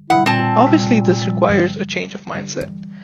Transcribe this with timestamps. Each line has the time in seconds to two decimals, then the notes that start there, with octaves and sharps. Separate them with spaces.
0.10 E4 F#5
0.26 A#2 C4 A5